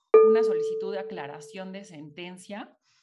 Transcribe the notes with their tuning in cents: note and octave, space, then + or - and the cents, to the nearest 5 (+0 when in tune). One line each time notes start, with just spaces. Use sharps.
A4 +0